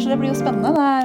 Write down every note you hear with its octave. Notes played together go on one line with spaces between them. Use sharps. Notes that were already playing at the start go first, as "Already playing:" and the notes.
Already playing: G3 A#3 C4 G4
D3 D4
D#2
G4
F3 F4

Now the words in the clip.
Så det blir jo spennende. Da